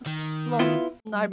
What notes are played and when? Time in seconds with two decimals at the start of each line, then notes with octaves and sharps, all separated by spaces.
0.06 D#3
0.59 B3 E4 F4